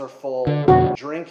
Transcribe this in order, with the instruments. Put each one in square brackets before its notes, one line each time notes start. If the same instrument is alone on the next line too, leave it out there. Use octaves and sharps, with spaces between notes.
[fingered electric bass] D3
[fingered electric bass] F2 B2 D3 [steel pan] F#4